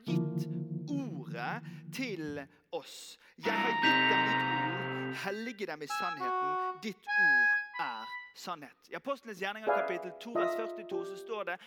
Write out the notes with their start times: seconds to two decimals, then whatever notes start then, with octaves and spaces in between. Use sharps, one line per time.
0.07 D3 D#3 F3 A#3 E4
3.45 G2 E3 A#5
3.83 C3 D#4 G6 B6 F7
5.90 G#5 E6
6.20 F#4
7.08 G#5
7.74 B5
9.67 G#4 B4 D5 E5 F5 G#5
10.35 F4 D#5 E5
10.91 G4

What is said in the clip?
gitt ordet til oss. Jeg har gitt dem ditt ord, hellige dem i sannheten. Ditt ord er sannhet. I Apostlenes gjerninger kapittel 2, vers 42 så står det